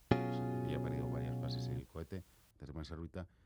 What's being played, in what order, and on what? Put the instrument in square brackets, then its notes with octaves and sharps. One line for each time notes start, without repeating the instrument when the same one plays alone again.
[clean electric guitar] B2 F#3 C#4 F4 G#4